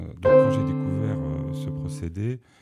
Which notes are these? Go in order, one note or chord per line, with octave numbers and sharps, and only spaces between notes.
D3 C4 C5